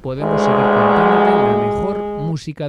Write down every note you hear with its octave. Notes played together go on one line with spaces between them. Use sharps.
A1 D2 G#3